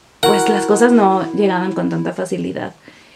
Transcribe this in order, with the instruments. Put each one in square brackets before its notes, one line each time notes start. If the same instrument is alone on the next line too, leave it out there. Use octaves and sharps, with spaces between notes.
[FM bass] E4 [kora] F#4 A#4 [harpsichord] F#5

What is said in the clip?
pues las cosas no llegaban con tanta facilidad.